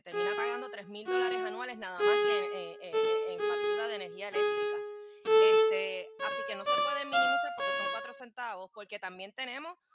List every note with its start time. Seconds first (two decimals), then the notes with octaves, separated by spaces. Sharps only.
0.14 G#4
1.07 F#4
2.01 G#4
2.93 A4
3.40 G#4
4.33 G#4
5.27 A4
6.21 C#5
6.67 D5
7.14 F5
7.60 C#5